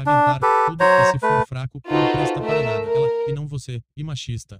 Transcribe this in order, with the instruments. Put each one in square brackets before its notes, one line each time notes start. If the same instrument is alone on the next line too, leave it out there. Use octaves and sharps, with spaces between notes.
[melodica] D4
G4 A4 B4
F#3 C5 C#5 A#5
A3 B4
[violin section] D#4 F4 F#4 A4 B4 C5
A3 A#4 E5
A#4